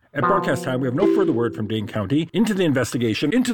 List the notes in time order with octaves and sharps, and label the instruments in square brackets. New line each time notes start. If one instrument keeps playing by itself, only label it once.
[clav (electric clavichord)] F3 B3 F#4
[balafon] E4 G4